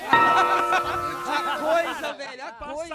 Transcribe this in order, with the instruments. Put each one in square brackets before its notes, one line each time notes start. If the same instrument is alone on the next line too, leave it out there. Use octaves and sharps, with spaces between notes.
[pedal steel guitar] F4 B4 D5 [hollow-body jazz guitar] A#5 [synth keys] E6